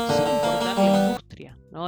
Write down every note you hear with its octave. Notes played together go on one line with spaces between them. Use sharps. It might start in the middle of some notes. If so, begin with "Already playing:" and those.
Already playing: A#3
D3
D3
A#3
A#3
G3
B3